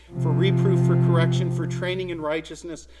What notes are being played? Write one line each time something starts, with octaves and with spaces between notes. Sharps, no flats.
C3 F3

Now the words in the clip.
for reproof, for correction, for training in righteousness,